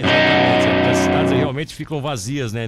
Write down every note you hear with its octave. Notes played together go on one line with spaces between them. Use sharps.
F#2 B2 D#4